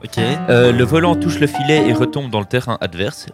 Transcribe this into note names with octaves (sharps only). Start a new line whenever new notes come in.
F3 F#3
A1 F#2
D4
F#5
A#3 D#4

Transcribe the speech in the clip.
Ok. Euh, le volant touche le filet et retombe dans le terrain adverse.